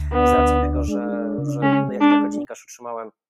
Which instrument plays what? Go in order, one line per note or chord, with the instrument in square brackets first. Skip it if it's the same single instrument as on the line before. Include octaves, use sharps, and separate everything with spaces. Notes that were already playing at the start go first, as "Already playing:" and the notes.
Already playing: [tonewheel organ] D2
[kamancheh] B3 [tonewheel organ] D4
[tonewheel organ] D2
D4
G#3
D4
C#3
[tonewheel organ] G#3 [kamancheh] C#4
[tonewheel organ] G#3
[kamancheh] D4
[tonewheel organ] D4